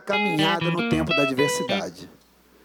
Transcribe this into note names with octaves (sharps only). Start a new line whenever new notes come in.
G#4
G3
E3
A#3
D#2
E5
B4
G3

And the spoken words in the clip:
caminhada no tempo da adversidade.